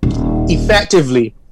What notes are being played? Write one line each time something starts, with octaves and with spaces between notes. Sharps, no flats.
D#1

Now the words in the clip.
Effectively,